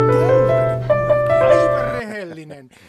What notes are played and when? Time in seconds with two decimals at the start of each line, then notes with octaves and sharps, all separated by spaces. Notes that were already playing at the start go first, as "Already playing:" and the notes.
Already playing: B2 G3 D4 F#4 A4
0.09 B4
0.29 C5
0.49 E5
0.90 D5
1.10 D5
1.30 E5
1.41 C5
1.50 D5